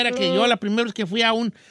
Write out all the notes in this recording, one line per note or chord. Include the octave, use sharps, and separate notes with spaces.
B3
C4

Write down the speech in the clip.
era que yo la primera vez que fui a un